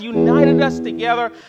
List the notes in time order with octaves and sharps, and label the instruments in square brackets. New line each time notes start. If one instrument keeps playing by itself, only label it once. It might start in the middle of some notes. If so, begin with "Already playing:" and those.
[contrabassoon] E2